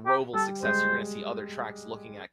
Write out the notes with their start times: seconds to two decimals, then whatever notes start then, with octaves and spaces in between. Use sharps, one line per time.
0.06 G4
0.33 G3 A4
0.62 G#3 C5